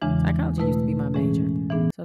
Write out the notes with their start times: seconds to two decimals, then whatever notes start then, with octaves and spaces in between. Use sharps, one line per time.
0.02 E2 C#3 E3 G#3 D4
0.58 B2 A3 E4 B4
1.14 A2 E3 G#3 C#4 G#4
1.70 A2 E3 B3 D4 G#4